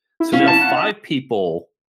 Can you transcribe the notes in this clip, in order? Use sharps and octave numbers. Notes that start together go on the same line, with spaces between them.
E4
C#4 F5
A5
F#5
D#5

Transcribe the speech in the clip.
So sure. now five people